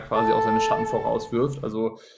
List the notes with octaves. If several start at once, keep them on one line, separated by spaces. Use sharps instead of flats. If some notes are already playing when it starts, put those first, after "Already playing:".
A4